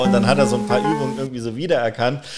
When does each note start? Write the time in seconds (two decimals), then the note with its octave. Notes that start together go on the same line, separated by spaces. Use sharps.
0.05 G3
0.39 G#3
0.70 G#3
0.85 G#3
0.92 A3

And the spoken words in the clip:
Und dann hat er so ein paar Übungen irgendwie so wiedererkannt.